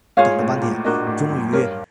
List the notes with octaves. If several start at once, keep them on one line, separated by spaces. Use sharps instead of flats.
G#2 F4 G#4 C#5 F5
A2
A#2
A#2 D4 F#4 A#4 D#5
A2
F#2
G2 A#4 C#5 F5